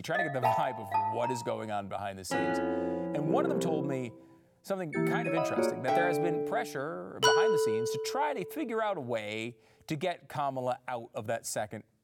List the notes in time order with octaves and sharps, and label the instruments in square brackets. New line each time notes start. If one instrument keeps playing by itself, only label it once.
[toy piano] D#5 F5
A#4 E5 F5 G5 A5 B5
F5 A5
A#5
[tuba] F2 [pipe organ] F3 E4 [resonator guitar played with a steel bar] B3 C#4
[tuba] C2
[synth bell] E3 A#3 E4 G4 A6 C#7
G#6
E4 C#5 D#7
D#5 E5 F#5 B5 D#6
A#3 F4 F#4 G#4 C#5 D5
[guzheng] D3 [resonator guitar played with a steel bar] E5 G5
[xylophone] A4 B5 F#6